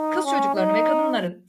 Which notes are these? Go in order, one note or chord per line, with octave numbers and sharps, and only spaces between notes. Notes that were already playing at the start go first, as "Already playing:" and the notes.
Already playing: D#4
C#4
D#4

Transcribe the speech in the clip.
kız çocuklarını ve kadınların